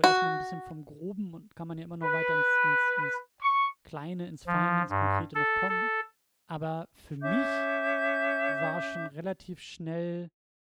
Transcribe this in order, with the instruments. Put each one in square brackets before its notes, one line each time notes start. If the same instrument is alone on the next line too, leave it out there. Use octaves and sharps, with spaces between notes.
[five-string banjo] F#4
[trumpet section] B4
C#6
[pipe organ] F3
G2
A4
A4
[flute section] C#4 E5 D6 G6